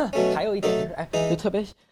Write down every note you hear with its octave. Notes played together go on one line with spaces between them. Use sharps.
B2 F#3 A3 C#4
F#3 A3 D#4 A4
E3 G#3 D#4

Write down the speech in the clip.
还有一点就是，哎，就特别，